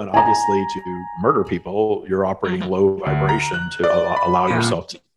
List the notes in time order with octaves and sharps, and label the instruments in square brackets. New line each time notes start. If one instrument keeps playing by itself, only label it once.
[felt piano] G#5 A#5
[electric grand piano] D2
A#5
F#6
D5
B5
A#2